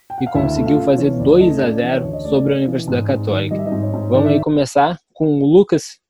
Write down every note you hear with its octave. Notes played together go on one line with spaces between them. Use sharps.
G5
F#5
F5
D2 E4 E5
A3
F4 F5
C#3
E3 C#5
D2 D5
A3 D#4 D#5
C#3 D5
E3
C#5
D2
D#5
A3 D5
C#3
E3
G#2
G#2
D#3
G3 D#5
E5
D#4 D#5
G#2
C#5
G#2
D#3 D5
E5